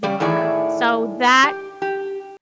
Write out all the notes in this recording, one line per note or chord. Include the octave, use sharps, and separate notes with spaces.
C#3 G3 D5
A2 D#3 E3 G#4 D5 E5
G4
G4